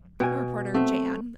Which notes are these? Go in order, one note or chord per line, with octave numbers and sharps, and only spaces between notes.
B2 B3 G5 G#5
A3 B3 C4